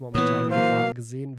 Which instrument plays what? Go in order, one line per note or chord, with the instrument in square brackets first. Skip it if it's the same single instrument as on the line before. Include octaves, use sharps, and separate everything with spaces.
[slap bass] A#2 E3 [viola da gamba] B3 [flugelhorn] C#5 [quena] D#6
[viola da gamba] F#3 A#3 [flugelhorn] C5 [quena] F5